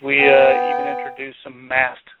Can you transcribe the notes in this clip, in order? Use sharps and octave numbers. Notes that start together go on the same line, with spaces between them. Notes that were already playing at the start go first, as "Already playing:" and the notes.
B3 G5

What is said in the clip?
We uh, even introduced some mast